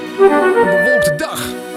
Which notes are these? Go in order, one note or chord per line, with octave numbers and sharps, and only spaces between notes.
G4
D4
F#4
A#4
D5